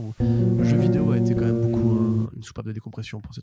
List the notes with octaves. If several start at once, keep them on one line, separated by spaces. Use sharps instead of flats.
A#2 B3
F#3
A#2 F3
F#3
A#2
A#2
A2